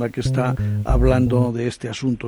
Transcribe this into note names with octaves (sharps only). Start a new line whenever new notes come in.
C3
G#2
G#1
G#2
A#2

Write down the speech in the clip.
la que está hablando de este asunto.